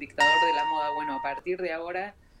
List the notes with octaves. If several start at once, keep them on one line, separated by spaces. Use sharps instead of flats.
A#5